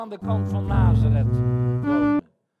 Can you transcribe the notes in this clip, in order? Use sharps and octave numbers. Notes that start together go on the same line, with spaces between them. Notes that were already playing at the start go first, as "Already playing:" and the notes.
G2
C2 A2
B2
D4